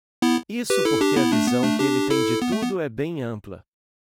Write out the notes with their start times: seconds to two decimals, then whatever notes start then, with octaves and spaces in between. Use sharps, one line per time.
0.22 B3 E4
0.70 G4 B4
0.85 E4 A4
1.01 D4 G4
1.16 B3 E4
1.32 A3 D4
1.48 B3
1.63 A3 D4
1.79 D4 G4
2.10 E4 A4
2.42 B3
2.52 A3
2.62 B3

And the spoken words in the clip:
Isso porque a visão que ele tem de tudo é bem ampla.